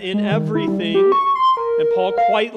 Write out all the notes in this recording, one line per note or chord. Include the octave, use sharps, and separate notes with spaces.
G#3
D#3
E4
G3
G#3
G4
C#6
C6
A#4
A#4
F5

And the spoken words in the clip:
in everything, and Paul quite